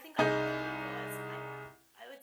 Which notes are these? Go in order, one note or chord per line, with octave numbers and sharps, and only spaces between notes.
C2 D#4 G#4 G6